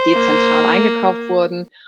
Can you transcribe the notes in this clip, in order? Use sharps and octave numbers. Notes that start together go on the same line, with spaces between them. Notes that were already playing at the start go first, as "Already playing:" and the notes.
Already playing: C5
A#3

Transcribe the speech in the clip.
dezentral eingekauft wurden